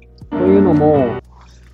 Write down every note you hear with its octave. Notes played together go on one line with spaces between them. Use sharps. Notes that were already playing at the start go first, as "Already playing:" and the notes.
F#2 D3 A#3 D4
B2 G3 B3 F#4